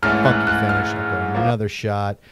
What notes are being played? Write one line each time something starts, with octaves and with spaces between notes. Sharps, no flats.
G#2 E3 A3 C#4 F6
F#6
F#6
F6
F3 A#3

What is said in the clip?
funky finish. I've got another shot.